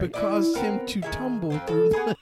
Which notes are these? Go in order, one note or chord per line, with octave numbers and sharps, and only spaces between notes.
E3 E4 D5
B3 C4 A#4
D#3 G#4 E5
F2 C4 C5
C#3 A4
B3 G#4